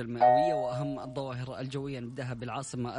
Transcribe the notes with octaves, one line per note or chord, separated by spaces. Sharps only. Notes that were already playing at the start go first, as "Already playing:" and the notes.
D#5 F#5 A5